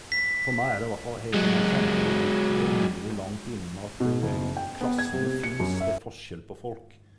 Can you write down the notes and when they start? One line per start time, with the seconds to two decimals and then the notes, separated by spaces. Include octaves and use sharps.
0.12 B6
1.34 F#3 G#3
4.00 B2
4.23 F#1
4.57 G5
4.81 B3
4.98 G#6
5.13 C3
5.43 C#7
5.60 F#2
5.80 E5